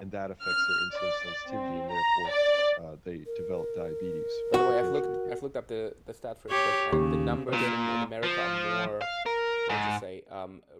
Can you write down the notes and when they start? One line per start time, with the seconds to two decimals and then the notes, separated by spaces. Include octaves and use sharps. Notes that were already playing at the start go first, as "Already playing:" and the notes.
0.43 F6
0.94 D5
1.47 C4
1.92 A#5
2.29 D5
3.26 A#4
4.54 F#4
6.49 G4 C#5
6.92 D#2 C#3 G4
7.53 A#2
8.23 F3
9.01 F5
9.26 A#4
9.69 G#2